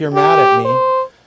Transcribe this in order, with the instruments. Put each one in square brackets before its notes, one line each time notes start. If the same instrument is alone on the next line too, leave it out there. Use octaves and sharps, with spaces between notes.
[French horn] G4
C5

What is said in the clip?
you're mad at me,